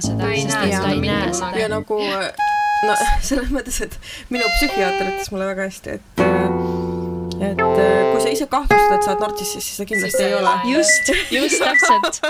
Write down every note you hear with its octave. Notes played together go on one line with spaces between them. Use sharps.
A1
G#4
C#3
C#4
F#2
D3
F1
D#2
F4
A#5
B6
G1
G#5
F5
G4
F2 B3 F#4
C3 A4
G#4
B6
C5
B5
D#5
B6
A#6
D7
B6
B5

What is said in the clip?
seda, sest näe et ta seda ei näe seda ja. nagu no selles mõttes, et minu psühhiaater ütles mulle väga hästi, et et äh, kui sa ise kahtlustad, et sa oled nartsissist, siis sa kindlasti sa ei ei ole just, just täpselt